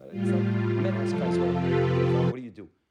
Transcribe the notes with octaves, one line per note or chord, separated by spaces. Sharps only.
A2 G3 F4
F2 C3 F3 F4 A4
G4 B4